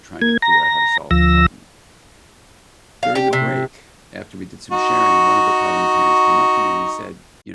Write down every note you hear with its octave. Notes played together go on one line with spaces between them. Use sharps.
A#3 G#6
A#5 A#6
D2 F3 E6 A#6
F5
G4
C3
D#4 F#4 C#6